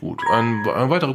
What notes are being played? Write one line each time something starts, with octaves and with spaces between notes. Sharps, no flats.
A#5 B5 G#6